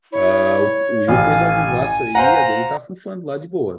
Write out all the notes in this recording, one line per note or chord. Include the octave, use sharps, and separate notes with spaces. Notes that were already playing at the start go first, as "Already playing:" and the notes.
E4 C#5
A1 A2 F5 G#5
C5 F5 F#5 A#5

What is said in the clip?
Uh, o, o Will fez ao vivaço aí, a dele está funfando lá de boa.